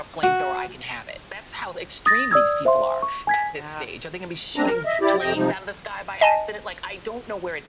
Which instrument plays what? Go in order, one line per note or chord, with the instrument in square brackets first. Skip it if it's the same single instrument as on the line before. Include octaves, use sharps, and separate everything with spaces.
[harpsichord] F#4
[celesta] D#6 A6 A#6
D5 D#6 E6 G#6
C5 E5 F5 C6
C#6
G#5 G#6 B6
[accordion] F#2 C4 D4 A#5
A#4
D#5 E5
E4 G4 D5
F2 C3 D#5 G5
C3 F3 D#4
[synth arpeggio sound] D#5 G#5 A5